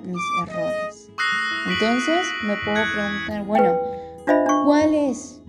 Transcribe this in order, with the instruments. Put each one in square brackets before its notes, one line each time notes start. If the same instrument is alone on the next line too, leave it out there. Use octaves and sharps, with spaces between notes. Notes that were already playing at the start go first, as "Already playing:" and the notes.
[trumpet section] D6
D#5
[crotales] C#6 D#6 E6 F#6 A#6 C7
C#6 B6 D7 F#7
F#6 G#6 C#7
[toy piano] B4 G5
D4 F4 C5 D#5 E5 B5
D4 C#6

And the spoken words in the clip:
mis errores. Entonces me puedo preguntar, bueno, ¿cuál es